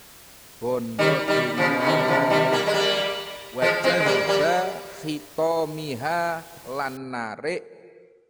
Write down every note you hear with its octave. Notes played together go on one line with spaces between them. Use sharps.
D#3 G3
D#3 G3
C#3 F3
C#3
C3 D#3
G3
C#3 F3
D#3 G3
G3 A#3
G#3
G3 A#3
F3 G#3
G#3 C4
G#3
G3 A#3
G3 A#3